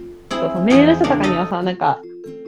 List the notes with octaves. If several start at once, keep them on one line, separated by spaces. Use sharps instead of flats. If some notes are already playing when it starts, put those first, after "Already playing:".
C4 E4 G#4
E2 F3 G#4 C5 G#5
C#3 A#3 D4
D#4 A4 D#5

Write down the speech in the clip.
そうそう、メールの人とかにはさ、なんか、